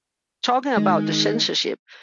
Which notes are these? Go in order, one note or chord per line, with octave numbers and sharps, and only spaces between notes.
D#3 G#3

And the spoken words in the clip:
talking about the censorship,